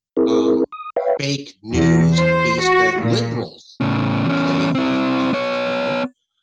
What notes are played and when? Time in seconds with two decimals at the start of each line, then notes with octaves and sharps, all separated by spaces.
0.17 C4 E4 G#4 A#4
0.72 D#6
0.96 B4 C#5 E5 F5 G5
1.73 E2
2.14 C5
2.59 F#4
3.00 A#2
3.81 A2 C#3
4.26 E2 C#4
4.75 C4 E4
5.33 B3 C#5